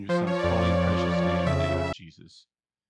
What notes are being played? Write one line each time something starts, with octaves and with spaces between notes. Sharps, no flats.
F3 C5
C#5
D5
F2 C#5
D5
F2
F2
C#3 E5